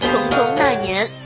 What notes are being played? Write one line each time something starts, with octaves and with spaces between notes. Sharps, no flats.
D#2 B3 G4 C5 F5
A3 D#5 F5 F#5
D#2 A2 F#3